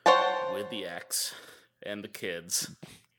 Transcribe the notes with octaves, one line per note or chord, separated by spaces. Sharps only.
C5 C#5 F#5 G5 A5